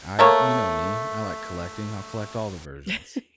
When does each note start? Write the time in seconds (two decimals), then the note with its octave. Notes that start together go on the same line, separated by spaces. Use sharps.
0.19 A3 A#3 C#5